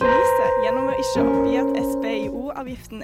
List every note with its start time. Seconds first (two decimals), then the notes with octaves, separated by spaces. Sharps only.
0.01 B4 C5 A#5
1.15 C#4 A#4